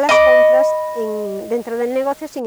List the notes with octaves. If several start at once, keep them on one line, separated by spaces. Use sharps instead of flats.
D#5 B5 D6